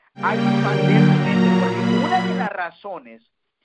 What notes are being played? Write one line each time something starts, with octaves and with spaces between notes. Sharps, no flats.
C#3 G3 A#3 G5
D3 F#3 A#3
A#2 F#3 A#3 A#5
A#2 F#3 A#3 B5